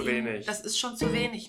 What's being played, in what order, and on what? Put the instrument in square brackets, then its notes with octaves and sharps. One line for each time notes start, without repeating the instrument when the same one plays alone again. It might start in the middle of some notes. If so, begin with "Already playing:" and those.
[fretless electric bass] C#2 E3 G#3 [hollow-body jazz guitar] D#4 A#4 B4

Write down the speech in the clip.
ihm, wenig. Das ist schon zu wenig.